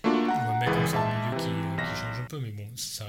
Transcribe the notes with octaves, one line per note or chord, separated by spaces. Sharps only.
A3 A#3 D4 F4 F#4
F#5 A#5
G#1 C#2 E3 G#4 B4 A6
G#2 E5 A5
C3 E3
B1 A#6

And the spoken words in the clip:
un mec comme ça au milieu qui, euh, qui, change un peu, mais bon, ça